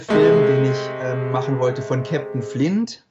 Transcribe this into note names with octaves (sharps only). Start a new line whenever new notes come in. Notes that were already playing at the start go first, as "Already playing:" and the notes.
C3 G#3 A3